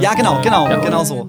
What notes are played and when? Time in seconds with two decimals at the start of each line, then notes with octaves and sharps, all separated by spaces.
0.14 G2 D3 A5
0.27 A#5
0.46 A5
0.53 G5
0.66 G2 D#3 D#5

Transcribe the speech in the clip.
ja, genau, äh, genau, Ja, genau ohne so.